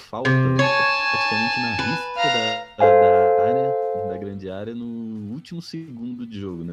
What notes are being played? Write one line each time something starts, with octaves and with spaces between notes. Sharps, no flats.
C3
C#5 G#5 A5
B4
F5 A#5
A4 C5 F5 G#5